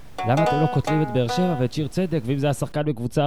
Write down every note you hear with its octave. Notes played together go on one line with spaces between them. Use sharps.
F#3
G#3
B3
G#3
B3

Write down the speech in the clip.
למה אתם לא קוטלים את באר שבע ואת שיר צדק, ואם זה היה שחקן בקבוצה